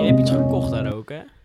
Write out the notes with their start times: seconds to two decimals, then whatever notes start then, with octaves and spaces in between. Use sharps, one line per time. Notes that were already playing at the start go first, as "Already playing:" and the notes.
Already playing: G#3 C#4 D#5
0.09 C3
0.32 C#4